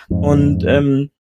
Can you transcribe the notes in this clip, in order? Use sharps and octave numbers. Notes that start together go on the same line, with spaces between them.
F2 G#2